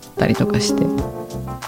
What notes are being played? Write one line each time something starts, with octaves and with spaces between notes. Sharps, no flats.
G4
G#3
C#4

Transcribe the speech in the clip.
たりとかして